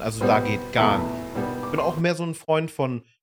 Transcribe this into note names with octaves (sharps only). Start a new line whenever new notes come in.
B2 G3 B3 C5
E2 B2 A3 E5
B2 G3 B3
D6
C6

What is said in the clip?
Also da geht gar nichts. Ich bin auch mehr so ein Freund von,